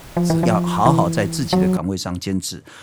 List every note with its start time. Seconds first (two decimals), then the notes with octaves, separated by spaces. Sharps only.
0.17 F3
0.30 E3
0.43 F3
0.86 E3
1.53 F#3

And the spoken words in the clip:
是要好好在自己的岗位上坚持。